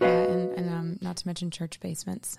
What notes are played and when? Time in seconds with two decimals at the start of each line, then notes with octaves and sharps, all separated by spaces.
0.01 F#4 B4 D#5 F5